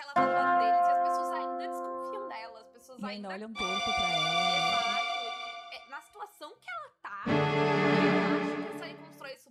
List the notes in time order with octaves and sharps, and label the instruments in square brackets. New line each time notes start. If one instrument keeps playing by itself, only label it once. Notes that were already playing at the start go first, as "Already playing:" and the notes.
[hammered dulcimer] C4 F4
[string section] F5 F#5 D6
[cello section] D3 F#3 A3 D4 G#4 A4